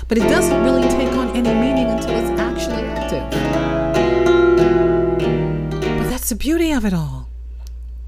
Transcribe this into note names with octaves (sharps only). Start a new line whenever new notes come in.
C3 F3 A3 D#4
C#4
B2 G#3 B3 C4
C#4
C4
C3 E3 A3 C#4
C#4
E4
E3 G3 A#3 F4
E4
E3 A3 D4
D4
C#4
C#3 E3 G#3 B3 D#4
D#4
E4
B2 G#3 B3 F4
F4
E3 G#3 B3
D#3 G3 A#3
G4
D#3 G3 A#3 F#4